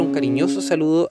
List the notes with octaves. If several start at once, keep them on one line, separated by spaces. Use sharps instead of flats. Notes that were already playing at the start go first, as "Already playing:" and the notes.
Already playing: C#3